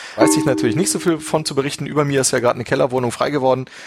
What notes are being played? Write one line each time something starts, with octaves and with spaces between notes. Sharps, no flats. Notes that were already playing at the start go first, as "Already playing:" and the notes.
D#4 G4